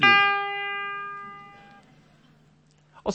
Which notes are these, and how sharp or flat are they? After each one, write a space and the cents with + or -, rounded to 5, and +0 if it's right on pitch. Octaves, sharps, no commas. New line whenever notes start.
G4 +45